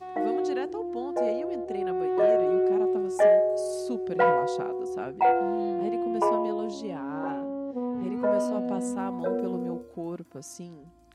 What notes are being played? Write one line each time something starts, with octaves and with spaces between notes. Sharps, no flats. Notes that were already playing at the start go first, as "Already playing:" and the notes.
Already playing: F#4
D#4 A#4 F5
F4
F#4 B4 D#5 G#5
F#4
F4 G#4 D#5
F#4 G#4 D#5 G#5
B4 F5 B5
F4 B4 F#5 A#5
G#4 D#5 G#5 B5
C#4
F#4 C#5 G#5
B3
B4 D#5 G#5 B5
B3 F4 A#4 C#5